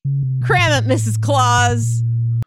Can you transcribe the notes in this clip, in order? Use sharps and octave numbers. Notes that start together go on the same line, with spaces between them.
C#3
C3
B2
C3
A2
A#2
A2
G#2
A2
A#2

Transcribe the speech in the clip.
Cram it, Mrs. Claus.